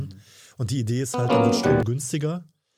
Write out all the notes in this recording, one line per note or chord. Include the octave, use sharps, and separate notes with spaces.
B3
F#3 A#3 B3 C#4 F4
D#2 B2 G3 F#5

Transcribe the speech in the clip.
Mhm. Und die Idee ist halt, dann wird Strom günstiger.